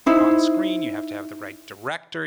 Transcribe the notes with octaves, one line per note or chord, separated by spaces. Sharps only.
D#4 E4 C5